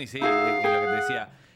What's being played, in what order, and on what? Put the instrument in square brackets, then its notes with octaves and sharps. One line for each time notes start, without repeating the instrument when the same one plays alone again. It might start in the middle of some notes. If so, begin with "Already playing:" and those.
[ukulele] D#4 F#4 G#4 [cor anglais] E5 [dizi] F5
[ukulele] G#4 [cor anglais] G5
[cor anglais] F#5